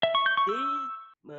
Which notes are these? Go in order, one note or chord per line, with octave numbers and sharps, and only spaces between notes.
E5
C#6
G6
C#6
E6